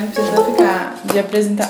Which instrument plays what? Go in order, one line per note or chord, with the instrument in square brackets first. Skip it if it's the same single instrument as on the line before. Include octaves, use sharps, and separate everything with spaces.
[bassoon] F2 [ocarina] A4 [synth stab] C#5 [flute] G#5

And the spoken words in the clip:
Não precisa ficar de apresentar.